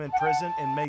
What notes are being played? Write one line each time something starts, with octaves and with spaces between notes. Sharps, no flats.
F#5 A5
G5
F#5